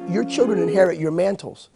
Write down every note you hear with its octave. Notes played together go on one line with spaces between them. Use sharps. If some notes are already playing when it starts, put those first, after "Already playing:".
Already playing: F3 A#3 C#4 F4 A4
B3 D4 F4 G#4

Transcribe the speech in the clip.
Your children inherit your mantles.